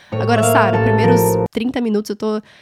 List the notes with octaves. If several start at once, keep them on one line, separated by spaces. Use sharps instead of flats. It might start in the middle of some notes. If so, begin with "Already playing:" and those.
A2 C#5
E5
A#3 F5
A1 A4
F3 A#4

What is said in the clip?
Agora, Sara, primeiros 30 minutos eu tô